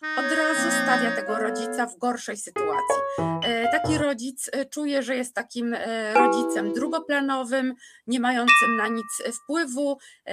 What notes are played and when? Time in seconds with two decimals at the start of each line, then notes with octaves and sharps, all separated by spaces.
0.03 D#4
0.21 C#5
0.53 F3 A#3 C4
1.27 B3 A4 F5
2.56 G#4
2.73 B5
2.90 C#5
3.18 E3
3.42 F#7
3.64 F5
3.84 F1
6.15 E4 G4 B4 G#5
8.48 D6 A#6 D#7 E7